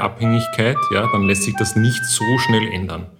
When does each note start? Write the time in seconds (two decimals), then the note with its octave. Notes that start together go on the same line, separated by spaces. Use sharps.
0.23 E5
0.75 D6
1.03 C#6
1.22 E7
1.54 G5
1.76 G6
2.20 A#5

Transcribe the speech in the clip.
Abhängigkeit, ja, dann lässt sich das nicht so schnell ändern.